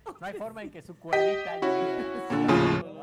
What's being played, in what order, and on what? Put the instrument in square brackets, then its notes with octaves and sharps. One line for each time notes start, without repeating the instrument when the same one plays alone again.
[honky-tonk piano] G4 [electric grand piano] D#5 B6
[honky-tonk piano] C#4 [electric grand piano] E4 F#4
[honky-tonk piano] A#2 D3
[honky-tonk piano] D#2 F4 G#5 [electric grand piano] A2 C#3 F3